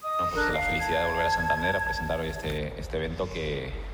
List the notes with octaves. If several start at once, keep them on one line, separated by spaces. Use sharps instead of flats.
D#5 D#6
D4 A4 A#4 F#6
F5
A5 G#6